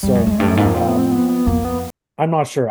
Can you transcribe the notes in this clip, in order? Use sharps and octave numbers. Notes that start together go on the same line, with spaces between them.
G2 G3
F2
A3
F2 G#3
G2 A3
F#2
G#2 A#3
F2
C4
B3
C4
B3
B3
F2 A#3
B3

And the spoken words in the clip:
So um, I'm not sure.